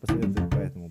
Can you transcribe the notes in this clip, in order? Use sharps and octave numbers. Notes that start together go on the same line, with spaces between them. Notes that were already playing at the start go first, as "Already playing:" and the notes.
E3
G2
F2
D3